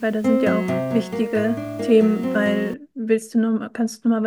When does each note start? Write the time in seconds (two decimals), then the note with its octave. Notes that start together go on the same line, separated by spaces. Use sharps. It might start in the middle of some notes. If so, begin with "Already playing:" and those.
0.24 C4
0.46 F#3
0.68 C3
0.91 F#3
1.12 A#3
1.35 A2
1.57 D4
1.79 A#3
2.01 F#3
2.23 C4
2.46 F#3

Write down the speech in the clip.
weil da sind ja auch wichtige Themen, weil willst du noch, kannst du noch mal